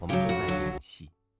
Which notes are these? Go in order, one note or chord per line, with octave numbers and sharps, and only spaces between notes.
C#3 F#3 G4
F2 F#4
D3 F#3